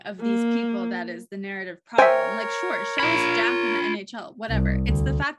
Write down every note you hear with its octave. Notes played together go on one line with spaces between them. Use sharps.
A#3
A#4 C5 C#5 E5 G5 G#5
F4 B5
C2
D2